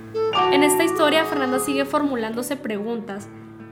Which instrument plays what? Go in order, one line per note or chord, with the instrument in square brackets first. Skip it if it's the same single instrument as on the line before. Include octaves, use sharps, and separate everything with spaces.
[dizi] A4
[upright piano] F#4 D6 F7 [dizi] A5
[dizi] G#4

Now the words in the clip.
En esta historia Fernanda sigue formulándose preguntas.